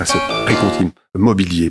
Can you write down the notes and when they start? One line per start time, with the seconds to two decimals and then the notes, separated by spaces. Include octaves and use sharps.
0.09 C#4 G5
0.29 A1 D6
0.49 D#2 A#3 F4